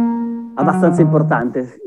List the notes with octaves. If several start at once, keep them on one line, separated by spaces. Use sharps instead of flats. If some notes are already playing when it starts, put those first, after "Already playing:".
Already playing: A#3
F#3
F#3
F3
D#3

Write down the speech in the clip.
abbastanza importante.